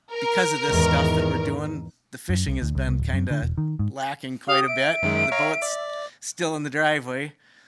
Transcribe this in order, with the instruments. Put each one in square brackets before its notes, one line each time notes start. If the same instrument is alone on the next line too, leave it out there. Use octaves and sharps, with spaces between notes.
[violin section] A#4
[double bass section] E2 G#2 D#3
[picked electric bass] F#2
C2
D2
C2
C2
D1
F#2
D3
E1
D#3
G#2
[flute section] G4 D#6 [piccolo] F5
[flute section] E5 [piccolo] D7
[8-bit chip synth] F#2 D#3 G#3
C#5 F5 A#5
D5